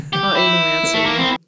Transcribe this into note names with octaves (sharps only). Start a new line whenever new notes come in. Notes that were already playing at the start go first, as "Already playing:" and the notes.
G4
E4
A3
A#3
C4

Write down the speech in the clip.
og endnu mere tid.